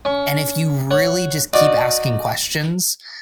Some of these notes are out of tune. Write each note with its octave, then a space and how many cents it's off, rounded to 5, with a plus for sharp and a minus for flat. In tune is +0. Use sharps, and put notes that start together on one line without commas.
C#4 +30 C#6 +0
C#5 +0 F#5 +0
D#4 -10 F#4 -20 D5 +0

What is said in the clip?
And if you really just keep asking questions,